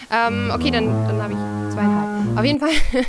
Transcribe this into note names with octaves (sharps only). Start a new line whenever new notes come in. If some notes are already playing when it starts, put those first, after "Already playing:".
G2
E2
A2
G#2
G#3
A#1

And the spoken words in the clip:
Ähm, okay, dann, dann habe ich zweieinhalb. Auf jeden Fall